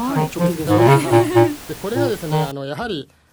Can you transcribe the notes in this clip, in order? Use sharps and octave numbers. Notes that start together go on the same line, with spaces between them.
D#3
F3
G#2
A#2
C#3
A#2
A#2
A#2
D#3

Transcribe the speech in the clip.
に設立されました。はい、でこれがですねあのやはり